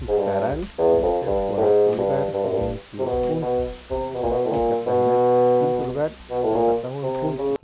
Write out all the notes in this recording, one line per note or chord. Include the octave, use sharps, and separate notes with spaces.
G#2
G2
E2
F2
G2
A2
G#2
G2
G2
F#2
G2
C3
B2
B2
C3
B2
A#2
B2
A2
A#2
B2
B2
A2
A#2
C3
C#3